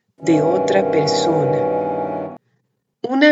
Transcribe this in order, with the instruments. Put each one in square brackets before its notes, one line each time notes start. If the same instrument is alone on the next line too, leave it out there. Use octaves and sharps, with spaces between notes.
[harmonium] G2 B2 D#3 E3 C#4